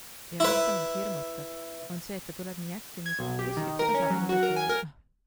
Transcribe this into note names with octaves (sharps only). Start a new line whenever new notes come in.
E4 B4
G#6
B1
G4
D#3
A#4
C#4
F#3
F#4
A#4
G#5
A#4